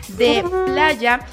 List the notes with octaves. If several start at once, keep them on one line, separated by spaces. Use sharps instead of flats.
A4
D4
G4
F4
F#4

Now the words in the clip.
de Playa,